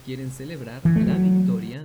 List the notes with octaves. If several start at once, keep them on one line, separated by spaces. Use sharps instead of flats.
E3
A3
F#3